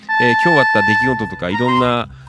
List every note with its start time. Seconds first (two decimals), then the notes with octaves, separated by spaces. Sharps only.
0.09 A5
1.53 A#5
1.68 C6